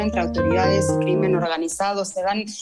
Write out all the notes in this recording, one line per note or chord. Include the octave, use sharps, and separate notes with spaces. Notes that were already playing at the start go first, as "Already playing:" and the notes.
Already playing: D#2 D5
A#3
F#2 C5
A#4
D#3 C5
D#3
A3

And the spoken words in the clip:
entre autoridades y crimen organizado, se dan